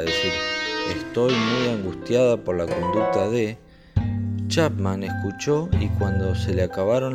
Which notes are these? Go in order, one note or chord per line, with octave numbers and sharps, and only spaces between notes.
D#4
A3 A#3
E3 F3
B5
C#5 E5 F#5
G2 A#3
F2 A2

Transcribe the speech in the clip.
decir, estoy muy angustiada por la conducta de, Chapman escuchó y cuando se le acabaron